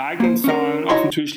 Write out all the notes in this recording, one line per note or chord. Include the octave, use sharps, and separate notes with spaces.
A#3 C5
C#4 A#4
D#4 E4 F#4 C#5 D#5 C6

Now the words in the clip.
eigenen Zahlen auf den Tisch